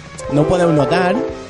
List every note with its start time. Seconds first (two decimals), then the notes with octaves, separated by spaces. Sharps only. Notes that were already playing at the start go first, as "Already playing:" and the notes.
0.19 C5
0.30 E3 A4
0.40 G4 C5
0.62 D3
0.79 A4
0.88 D3 G4 C5
0.97 C3
1.05 C5
1.14 C3 E4 A4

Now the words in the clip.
no podeu notar,